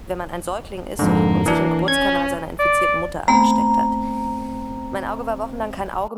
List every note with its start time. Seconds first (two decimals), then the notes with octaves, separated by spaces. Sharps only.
0.99 F2 G#2 D3 A#3
1.46 E3 D4
1.88 C#4 G#6
2.59 D5
3.28 A3 B3 C4 A#5